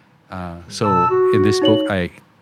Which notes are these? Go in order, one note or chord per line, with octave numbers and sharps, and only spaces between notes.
B2 A5 E6
F#4
D#4 C#5 F#7